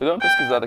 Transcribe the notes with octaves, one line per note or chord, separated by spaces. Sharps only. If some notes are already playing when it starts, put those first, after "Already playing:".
G5